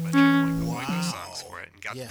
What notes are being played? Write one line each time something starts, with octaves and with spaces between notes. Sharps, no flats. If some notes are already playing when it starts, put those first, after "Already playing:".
Already playing: E3
C#4
F3